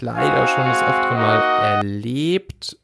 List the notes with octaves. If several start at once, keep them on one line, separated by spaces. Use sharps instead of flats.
C4 D#4 F#4 F5 G#5
G#3 C4 F#4
A#3 D#4 F#4 D#5 F#5